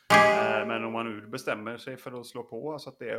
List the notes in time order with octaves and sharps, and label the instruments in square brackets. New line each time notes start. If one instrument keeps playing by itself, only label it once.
[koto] G#3 G4 G#4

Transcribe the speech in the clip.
Ehm, men om man nu bestämmer sig för att slå på så att det är